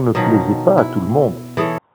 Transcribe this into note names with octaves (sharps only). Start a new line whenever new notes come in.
B2 D#3 F3 F#3
E4
E3 G#4 A4 C#5